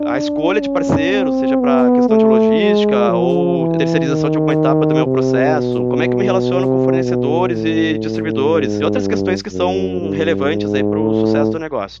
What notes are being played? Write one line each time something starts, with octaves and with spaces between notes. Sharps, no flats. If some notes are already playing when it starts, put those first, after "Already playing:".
Already playing: D4
C#4
C4
B3
A3
G#3
F3
E3
D#3
C3
B2
C3
B2
A2
G#2
G2
F#2
G2
G#2
A2